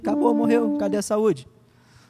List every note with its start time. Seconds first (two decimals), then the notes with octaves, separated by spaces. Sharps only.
0.03 E4
0.09 D4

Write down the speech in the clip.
Acabou, morreu. Cadê a saúde?